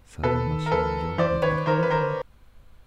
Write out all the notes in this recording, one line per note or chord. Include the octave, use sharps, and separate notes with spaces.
B2 A4 B4
D#3
A#4
E3 A4 B4
E3 C5 D5
D#3 B4 C#5
D#3 A#4 C5
E3 B4
D#3 A#4 C5
D3